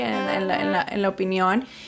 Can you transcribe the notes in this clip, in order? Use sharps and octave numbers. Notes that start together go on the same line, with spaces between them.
C4 D4
D4